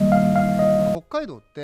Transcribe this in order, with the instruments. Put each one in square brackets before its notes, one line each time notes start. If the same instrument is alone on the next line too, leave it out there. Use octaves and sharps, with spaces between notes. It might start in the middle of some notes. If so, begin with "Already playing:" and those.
Already playing: [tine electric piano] D#3 G3 A#3 D#5
F5
F5
D#5